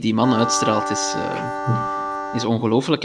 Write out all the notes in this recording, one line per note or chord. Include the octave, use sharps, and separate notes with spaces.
D4 G4